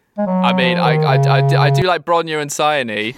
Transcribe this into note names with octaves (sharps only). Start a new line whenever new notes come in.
G#3
F#3
F3
D#3
C#3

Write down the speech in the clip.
I mean, I, I, I, do, I do like Bronya and Cyane.